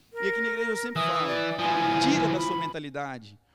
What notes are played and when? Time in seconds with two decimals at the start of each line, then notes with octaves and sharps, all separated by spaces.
0.13 A#4
0.96 E3 D#6
1.27 D5
1.59 E3 F3 G#5
2.37 B5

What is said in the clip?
e aqui na igreja eu sempre falo, tira da sua mentalidade